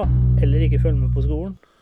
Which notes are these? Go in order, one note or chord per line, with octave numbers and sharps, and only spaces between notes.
B1